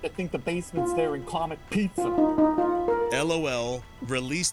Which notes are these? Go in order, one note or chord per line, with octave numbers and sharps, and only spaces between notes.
F4
F4
D#4
D#4
F4
A#4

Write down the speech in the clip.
to think the basement's there in Comet Pizza. LOL. Release